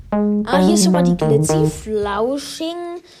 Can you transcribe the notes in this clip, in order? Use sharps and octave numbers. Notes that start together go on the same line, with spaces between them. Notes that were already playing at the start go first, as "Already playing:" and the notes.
G#3
F#3
G#3
F#3
F3
D#3
C#3
D#3
D#3